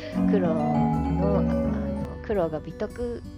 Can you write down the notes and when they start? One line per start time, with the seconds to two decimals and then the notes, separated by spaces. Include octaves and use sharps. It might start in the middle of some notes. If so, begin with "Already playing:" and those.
Already playing: D#5
0.15 F#3 A#3 C#4
0.44 D#3 A#3 C#4 E5
0.60 F#5
0.74 D#3 A#3 C#4 G#5
1.05 E3 A#3 C#4 G#5
1.22 B4
1.34 E3 A#3 C#4 C#5
1.50 C#5
1.65 D#3 G#3 B3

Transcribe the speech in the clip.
苦労のあの苦労が美徳